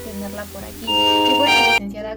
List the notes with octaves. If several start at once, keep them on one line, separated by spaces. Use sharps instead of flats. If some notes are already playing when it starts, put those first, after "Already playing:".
G#2 A#5 F7
A#3 F#4 G5